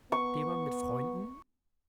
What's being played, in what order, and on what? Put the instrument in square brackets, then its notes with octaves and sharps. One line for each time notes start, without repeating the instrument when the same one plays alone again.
[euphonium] B3 [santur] C#6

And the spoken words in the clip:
den man mit Freunden